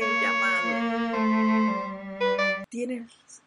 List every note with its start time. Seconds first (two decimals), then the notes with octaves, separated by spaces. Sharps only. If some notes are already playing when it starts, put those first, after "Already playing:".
Already playing: A#3 C#5
0.61 A#3
1.14 A3 C5
1.67 G3
2.21 B4
2.38 D5